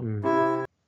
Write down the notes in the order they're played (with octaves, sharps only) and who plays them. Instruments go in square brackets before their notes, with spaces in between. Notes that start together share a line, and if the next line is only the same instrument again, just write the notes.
[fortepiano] C3 [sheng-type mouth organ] E4